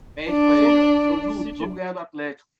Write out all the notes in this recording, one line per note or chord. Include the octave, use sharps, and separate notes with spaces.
D4